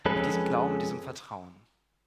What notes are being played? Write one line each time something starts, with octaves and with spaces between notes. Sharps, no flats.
F2 G#3 C#4 A4 B4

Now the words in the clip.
mit diesem Glauben, mit diesem Vertrauen.